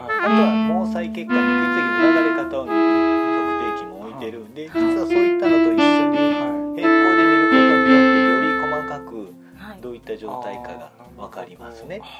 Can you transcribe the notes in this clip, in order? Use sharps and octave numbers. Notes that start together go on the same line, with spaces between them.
A4
F4
A3 G#4
B3 F4
E4
E4 G#4
E4
F4
E4
D4
D4
E4 A4
E4
C4
C4